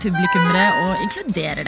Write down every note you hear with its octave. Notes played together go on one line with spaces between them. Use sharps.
G5
B5
B4
G#4
A#5